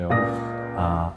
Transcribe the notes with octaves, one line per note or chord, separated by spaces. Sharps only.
C#2 A#2 D5 D#6 A#6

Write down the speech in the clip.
jo, a,